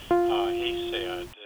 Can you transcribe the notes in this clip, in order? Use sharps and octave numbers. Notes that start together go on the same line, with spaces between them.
F4